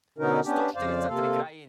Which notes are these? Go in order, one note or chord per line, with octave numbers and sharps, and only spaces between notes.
B2 D3 B3 C#4 D#4 A#4
B3 C#4 D4 G4
F2 C#3 C5 D5 F5
C3 A#3 F4 A4 F5